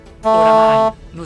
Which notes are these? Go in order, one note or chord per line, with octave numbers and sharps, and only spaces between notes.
A3